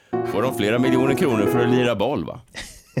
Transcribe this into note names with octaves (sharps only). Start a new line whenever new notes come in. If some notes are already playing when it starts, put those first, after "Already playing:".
A#2 F#4
A#2
A#2
E4
E4
B2 F#4
E4
B2
G#4
F#4
B2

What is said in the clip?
får de flera miljoner kronor för att lira boll, va?